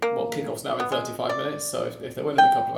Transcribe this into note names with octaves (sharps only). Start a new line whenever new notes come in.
A#3
B3
G#3
D5
G5